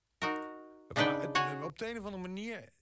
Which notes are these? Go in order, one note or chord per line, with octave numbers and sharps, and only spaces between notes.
D#4 F#4 A#4
C#3 D4 D#4 B4 D5 G5
F#4 C#5 F#5 G#5